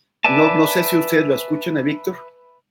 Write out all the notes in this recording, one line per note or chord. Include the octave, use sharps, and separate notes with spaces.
B4 D5 E5 G#5 A5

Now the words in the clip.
No, no sé si ustedes lo escuchan a Víctor,